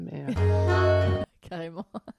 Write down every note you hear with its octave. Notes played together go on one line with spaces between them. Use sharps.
F#2 A#3 D#4 G#4
E4 F#4 A4 D#5
G3 D#4